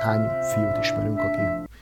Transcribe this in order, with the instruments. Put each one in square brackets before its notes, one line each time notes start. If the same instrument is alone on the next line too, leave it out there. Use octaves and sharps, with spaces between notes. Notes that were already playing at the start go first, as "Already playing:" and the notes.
Already playing: [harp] C3 C4 [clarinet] E5
[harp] F4
C4
A2
D4
A2
[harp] A3 [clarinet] E5
[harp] F3 [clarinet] E5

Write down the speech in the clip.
hány fiút ismerünk, aki